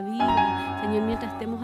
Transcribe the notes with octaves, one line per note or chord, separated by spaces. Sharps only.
F#2 G#5
A#5
G#5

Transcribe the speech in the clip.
viva, Señor, mientras estemos